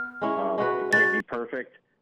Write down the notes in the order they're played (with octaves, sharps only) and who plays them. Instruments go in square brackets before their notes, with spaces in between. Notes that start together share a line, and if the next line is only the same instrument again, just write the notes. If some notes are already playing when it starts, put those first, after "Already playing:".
Already playing: [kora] B3 [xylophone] F6
[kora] G#3 C#4 E4
G#3 C#4 F#4 B4
[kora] G#3 C#4 F#4 B4 [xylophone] A6